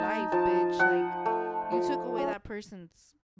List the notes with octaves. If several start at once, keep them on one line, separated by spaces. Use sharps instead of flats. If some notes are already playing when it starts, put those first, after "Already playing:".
Already playing: D#4 A5
F3 A5
F3 F#5
A3
F3
C#4